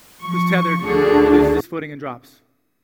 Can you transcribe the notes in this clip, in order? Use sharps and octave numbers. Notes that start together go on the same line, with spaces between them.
F3 C#6
D2 D3 D4 F#4 G#4 A4